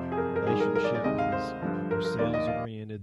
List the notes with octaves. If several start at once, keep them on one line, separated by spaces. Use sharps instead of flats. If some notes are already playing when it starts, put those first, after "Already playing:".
Already playing: F2 C3 F3 C5
G#4
A#4
A#4
G#2 D#3 G3 G#4
A#4
A#4
D5
D5
D2 C3 D#3 G#3 D#5
F5
C5
G2 D3 F3
A#4
A#4
D#2 D#3 A#3 D5
D#5
F5